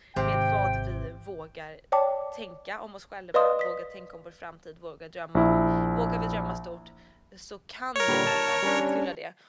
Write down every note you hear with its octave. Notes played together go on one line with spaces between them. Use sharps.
G#1 C3 C5 G5
C#5 D5 G5 A5 D6
B4 D5 D#5 F5 C6 D#6
D#6 B6
A#1 E4
A#4 C#5
A#2 D3 G3
A5
G3 C#4 D4